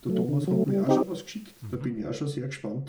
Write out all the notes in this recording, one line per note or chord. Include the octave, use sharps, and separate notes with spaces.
F#3 A3
D3
F#3 A3
G3
C4 D#4 G4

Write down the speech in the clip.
Der Thomas hat mir auch schon was geschickt, da bin ich auch schon sehr gespannt